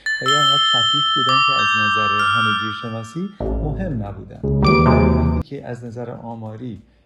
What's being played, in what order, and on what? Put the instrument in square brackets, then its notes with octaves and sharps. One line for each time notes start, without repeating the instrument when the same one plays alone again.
[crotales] A6
E6 G7
D6
G6
F6
[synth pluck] A1
[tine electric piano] C#2 C#3
[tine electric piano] D#2 E3 [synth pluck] G3 D6 D7
[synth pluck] C3 F#3 G#3